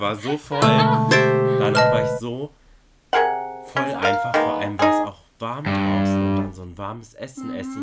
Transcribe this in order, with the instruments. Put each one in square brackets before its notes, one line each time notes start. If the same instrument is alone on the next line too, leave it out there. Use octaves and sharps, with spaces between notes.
[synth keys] B2 D3 G#3 [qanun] A3 [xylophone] E6
[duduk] G4 [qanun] C5 E5 [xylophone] G#6 A6 D7
[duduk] B4 [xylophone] D#5 A5 F6
[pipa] C3 G#4 A#4 F#5
C#4
A#4 F5
D#3 G#3 A#3 B3
D#4 G#4
[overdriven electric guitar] G2